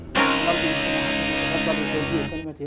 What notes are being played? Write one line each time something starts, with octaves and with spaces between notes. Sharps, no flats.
C#2 C4 C#4 D#4 A#4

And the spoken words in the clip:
ونرجو من سماحته أن يتفضل بتوجيه كلمته